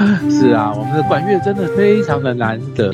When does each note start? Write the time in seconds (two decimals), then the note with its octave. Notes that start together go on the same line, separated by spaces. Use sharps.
0.19 D4
0.82 G5
1.56 A#4